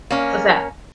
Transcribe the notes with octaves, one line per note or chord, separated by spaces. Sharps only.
A#3 C#4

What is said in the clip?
O sea,